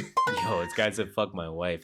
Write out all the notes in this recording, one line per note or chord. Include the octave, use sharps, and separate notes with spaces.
C6
B4
A#5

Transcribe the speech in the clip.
yo, this guy said fuck my wife.